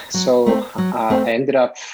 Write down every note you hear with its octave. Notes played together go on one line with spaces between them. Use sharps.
F#3
A3 C4
F#3
A3 C4